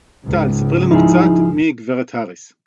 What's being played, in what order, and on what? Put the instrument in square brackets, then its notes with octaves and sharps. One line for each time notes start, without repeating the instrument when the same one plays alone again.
[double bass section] C#2 G#2
[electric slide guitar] F3 G#4 [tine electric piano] D#4 E4